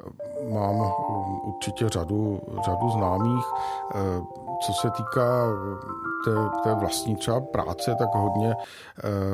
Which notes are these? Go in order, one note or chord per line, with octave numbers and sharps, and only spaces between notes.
D5
A4 D5
D5 E5
D5 F5
A5 C6
A4
A5 C6
D4 G5 A#5
C5 G5 A#5
F4
F4
C5
F4
F4
F4
D5
F4
A#4 F5 A5
D5
G5 A#5
A#4
G4 A5 C6
C5 C6 E6
G4 A5 C6
G4 G5 A#5
G4
G4
F4
F4
C5
F4 F5 A5
A4 F5 A5
C5 C6 E6
C5 C6 E6
C5 D6 F6
C6 E6
C5 A#5 D6
C5 A#5 D6
C5
G4
E4 C6 E6
E4 D6 F6
E4 C6 E6
D5 A5 C6
E4 F5 A5
E4 E5 G5
G4
G4
G4
D5
A#4
G4
D5 F5
E5 G5
D5
F5 A5
D5 G5 A#5
G4 D5 F5
G4